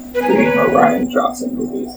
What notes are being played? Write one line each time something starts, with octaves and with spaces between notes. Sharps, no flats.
B4
G#5
A#5
C#5
B4